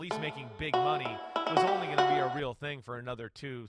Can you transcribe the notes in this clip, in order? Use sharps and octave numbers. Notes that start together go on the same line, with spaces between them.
A3
F#4
E4
E4
E4
F#4
G4
F#4